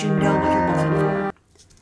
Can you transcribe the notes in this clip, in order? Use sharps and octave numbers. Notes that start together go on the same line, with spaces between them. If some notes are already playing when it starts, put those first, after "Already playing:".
Already playing: D#3
F2
D#4
F2 D#4
D#3 F4
G3 G4
G#4
G4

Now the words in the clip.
you know what you're looking for.